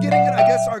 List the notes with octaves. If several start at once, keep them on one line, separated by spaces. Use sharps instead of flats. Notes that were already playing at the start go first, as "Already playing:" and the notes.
Already playing: A#2 F#3
D5 F#5
E5 G5